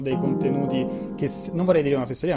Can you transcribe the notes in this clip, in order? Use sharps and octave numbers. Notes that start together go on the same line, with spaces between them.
F3 G#3
D#3 G3
G3 A#3
G3 A#3
G#3 C4